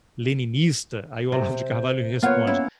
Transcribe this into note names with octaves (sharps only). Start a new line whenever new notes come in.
C3 C5
A#3 B3 F4 C#5 F#5
C#4 E4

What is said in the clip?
leninista? Aí o Olavo de Carvalho responde: